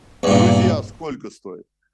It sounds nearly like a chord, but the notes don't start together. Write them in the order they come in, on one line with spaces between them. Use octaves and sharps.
E2 G2 A#2